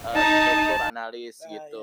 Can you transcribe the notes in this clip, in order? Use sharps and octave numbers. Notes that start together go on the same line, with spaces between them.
D#4 A5